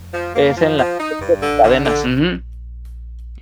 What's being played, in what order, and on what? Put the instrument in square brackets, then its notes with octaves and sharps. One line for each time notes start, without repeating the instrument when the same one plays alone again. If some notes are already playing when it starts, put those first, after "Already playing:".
[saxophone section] F3
A#3
F3
F3
D#4
G2
D3
D3
D3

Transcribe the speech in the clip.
es en las cadenas.